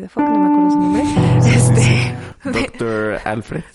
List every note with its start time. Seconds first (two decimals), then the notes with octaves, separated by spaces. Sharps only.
0.19 D4
1.16 G1 B2 E3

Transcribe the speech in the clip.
the fuck, no me acuerdo su nombre. Sí, sí, sí. Doctor Alfred.